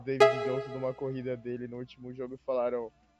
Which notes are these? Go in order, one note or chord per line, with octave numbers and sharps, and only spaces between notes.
G#4 E5